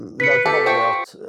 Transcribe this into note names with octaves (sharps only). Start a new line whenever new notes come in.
B4 B6 C#7
G4 A4
F3 G5 C#6